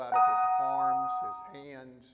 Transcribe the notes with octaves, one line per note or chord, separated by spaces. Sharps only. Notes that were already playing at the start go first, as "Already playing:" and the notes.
F#5 A#5 D#6